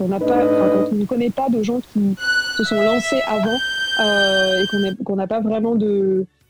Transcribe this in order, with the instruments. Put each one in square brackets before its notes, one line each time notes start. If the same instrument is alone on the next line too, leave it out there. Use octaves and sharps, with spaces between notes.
[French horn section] A2 D4 D#4 B4 D#5
[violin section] F#6
E5
G6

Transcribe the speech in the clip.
on n'a pas, enfin quand on ne connaît pas de gens qui se sont lancés avant euh, et qu'on qu'on n'a pas vraiment de,